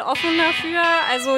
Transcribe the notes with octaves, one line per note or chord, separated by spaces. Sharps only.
B3 G#4
E5